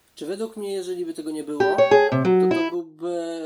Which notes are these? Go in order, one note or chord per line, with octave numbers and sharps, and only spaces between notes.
G4
C#5
G#4
C3
F#3
E4